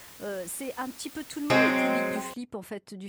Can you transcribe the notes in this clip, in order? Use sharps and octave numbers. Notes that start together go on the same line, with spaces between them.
F#3 G#3 C4